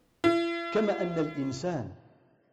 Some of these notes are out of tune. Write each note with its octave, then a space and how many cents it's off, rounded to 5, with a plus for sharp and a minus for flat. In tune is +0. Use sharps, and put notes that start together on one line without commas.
E4 +45